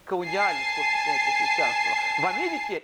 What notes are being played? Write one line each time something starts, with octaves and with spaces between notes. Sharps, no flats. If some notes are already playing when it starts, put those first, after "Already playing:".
G#5 A5 C7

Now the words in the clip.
колониальный способ принятия христианства. В Америке